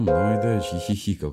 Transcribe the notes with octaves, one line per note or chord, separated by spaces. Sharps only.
G#4 B4 C5 F5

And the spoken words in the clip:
мной, да, хихикал,